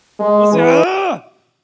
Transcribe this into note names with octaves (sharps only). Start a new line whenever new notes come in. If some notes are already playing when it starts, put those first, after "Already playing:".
G#3
E3